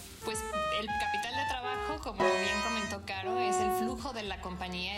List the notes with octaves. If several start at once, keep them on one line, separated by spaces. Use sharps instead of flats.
A4
D#5
G#5
A5
G#4
D#4 F#4 C#5 D#5 E5 B5
F#4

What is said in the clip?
Pues el capital de trabajo, como bien comentó Caro, es el flujo de la compañía,